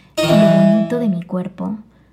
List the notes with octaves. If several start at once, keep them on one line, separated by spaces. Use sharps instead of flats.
D#4
D#3
E3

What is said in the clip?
lo bonito de mi cuerpo,